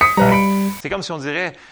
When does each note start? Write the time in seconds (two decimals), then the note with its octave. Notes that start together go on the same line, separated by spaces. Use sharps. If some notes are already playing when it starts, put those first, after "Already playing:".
0.01 D#6 B6 C#7
0.17 B1 G3 B4 A#5
0.32 B5 D7